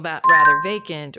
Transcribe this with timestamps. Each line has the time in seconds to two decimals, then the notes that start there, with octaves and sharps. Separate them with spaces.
0.24 C6
0.29 A6
0.35 A#6
0.40 C6
0.45 G6